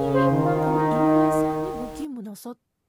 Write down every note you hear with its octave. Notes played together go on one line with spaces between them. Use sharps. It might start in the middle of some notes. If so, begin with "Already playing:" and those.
Already playing: C#3
C5
D#3
F4
D#4